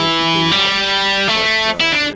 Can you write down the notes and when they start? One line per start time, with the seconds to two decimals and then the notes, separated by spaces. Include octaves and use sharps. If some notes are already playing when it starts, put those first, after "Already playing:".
Already playing: E3
0.52 G3
1.28 A3
1.81 E4
1.92 D4